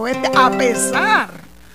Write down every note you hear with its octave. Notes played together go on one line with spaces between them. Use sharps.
C4
G3
E5
C5
A#3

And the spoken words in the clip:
oeste, a pesar